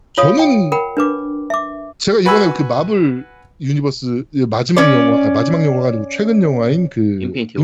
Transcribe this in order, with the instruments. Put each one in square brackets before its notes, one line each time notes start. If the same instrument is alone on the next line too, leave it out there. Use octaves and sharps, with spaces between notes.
[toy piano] F4 C#5 F5 D#6
G5
A#4 F#5 G5 B5
D4 B4 D6
E5 D6
[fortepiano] F#4 B4 G#5 B5 E6
[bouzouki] C#4 D5